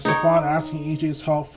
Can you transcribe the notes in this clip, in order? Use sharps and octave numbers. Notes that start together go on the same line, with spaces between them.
D#4 C#5